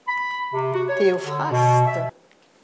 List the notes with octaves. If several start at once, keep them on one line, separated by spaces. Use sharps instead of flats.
B5
C3
F#4
C#5
D3
B2
E5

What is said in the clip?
Théophraste,